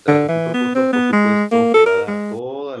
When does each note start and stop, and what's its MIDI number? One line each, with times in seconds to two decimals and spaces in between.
0.08 0.26 50
0.29 0.53 52
0.54 0.72 59
0.75 0.88 60
0.93 1.11 59
1.13 1.44 56
1.52 1.71 58
1.74 1.84 69
1.86 2.02 70
2.08 2.33 56